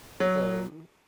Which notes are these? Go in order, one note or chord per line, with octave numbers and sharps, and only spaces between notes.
F#3